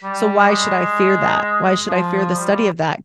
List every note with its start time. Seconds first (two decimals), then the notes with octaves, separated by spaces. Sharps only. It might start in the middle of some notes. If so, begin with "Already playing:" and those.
0.03 G3
0.48 G#3
1.88 F3
2.35 G3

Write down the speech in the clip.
So why should I fear that? Why should I fear the study of that?